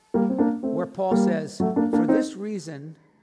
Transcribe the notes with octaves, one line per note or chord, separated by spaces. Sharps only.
G3 A#3
C4
A#3 D4
A3 C4
G3 A#3
F#3 A3
A#3 D4
A#3 D4
C4 D#4